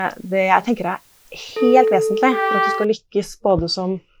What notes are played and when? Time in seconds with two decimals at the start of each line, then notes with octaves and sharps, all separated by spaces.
1.56 A4
2.32 G4